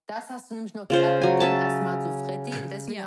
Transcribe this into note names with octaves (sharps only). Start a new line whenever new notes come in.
C#3 F4 C5
F#3 G#5
C#4 E5 A5